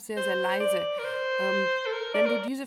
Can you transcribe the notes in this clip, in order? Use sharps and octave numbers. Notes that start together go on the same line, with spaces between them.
C5
D5
A#4
C5
A4
A#4
D5
A#4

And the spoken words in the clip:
sehr, sehr leise. Ähm, wenn du diese